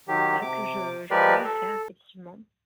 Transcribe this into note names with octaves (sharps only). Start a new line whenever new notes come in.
D#3 F#3 G4
C3 D6
F3 G#3 G4 A#4 B4 D5
A4